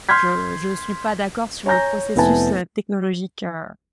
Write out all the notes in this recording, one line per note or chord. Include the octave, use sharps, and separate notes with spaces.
C6 F6 G6 G#6 B6
C#5 G#5 A#5 G6 A#6
F1 B3 E4 B4 G#5 A5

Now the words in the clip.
je ne suis pas d'accord sur le processus euh, technologique euh,